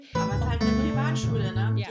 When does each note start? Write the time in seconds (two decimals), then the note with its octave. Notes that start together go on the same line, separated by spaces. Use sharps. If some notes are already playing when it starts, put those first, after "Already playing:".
0.15 E3 A3 B4
0.31 D#2 G#2 C#3
0.61 D2 G3 A3 B3
0.94 C3
1.23 A#2 D3 E3
1.55 A2